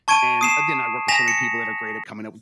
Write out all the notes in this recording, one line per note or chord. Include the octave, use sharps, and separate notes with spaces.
A5 C#6 G#6 D7 D#7
D#6 C7 E7
G#5 A#6 B6 E7 F7
C#7